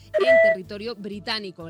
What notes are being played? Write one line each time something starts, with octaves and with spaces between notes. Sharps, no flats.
D#5
G4
E5